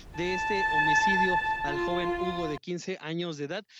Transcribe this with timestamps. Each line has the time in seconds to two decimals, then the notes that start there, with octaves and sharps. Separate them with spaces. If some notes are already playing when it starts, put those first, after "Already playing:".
0.17 A5
1.67 F4